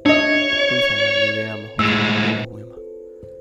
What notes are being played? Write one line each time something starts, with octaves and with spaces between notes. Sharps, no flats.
D4 C#5 D#5
A2 G#3 E6